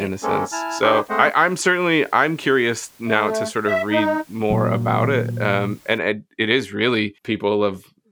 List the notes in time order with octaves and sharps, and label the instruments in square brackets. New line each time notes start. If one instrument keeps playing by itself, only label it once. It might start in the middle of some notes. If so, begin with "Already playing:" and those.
[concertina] G#3 A#3 C4 C#4 G#4 A4
E4 G#5 A5 F6
D4 D#4 G4 G#4 B4 C5
G#3 A3 C4 C5 D#5 F#5
[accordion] A3
E5
D#4
[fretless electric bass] A#2 F#3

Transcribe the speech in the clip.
in a sense so I, i'm certainly i'm curious now to sort of read more about it um and it, it is really people of